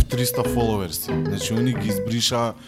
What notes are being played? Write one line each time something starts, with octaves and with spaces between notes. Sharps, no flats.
B4
B4
C2 B2 B3 G#4
G#4
D#2 D#3 G#3 B3 G4
G#4
B4
G#4
G1 G2 D3 G3
B4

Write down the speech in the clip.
300 фоловерси. Значи, они ги избриша